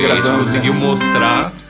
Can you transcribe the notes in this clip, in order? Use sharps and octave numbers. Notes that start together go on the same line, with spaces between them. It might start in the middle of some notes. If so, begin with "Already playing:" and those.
Already playing: A#3 C5
D4
A2
E4
G3
G3
C4 C5
D#4